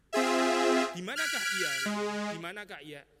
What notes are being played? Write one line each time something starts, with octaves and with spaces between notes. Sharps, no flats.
C4 F4 G#4 E5
F6 F#6 G#6 B6 D7
G#3